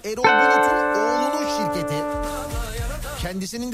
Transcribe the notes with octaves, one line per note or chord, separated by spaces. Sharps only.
D4 A4 C5 F#5